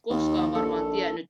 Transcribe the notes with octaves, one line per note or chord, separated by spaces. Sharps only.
D#2
A#1 A4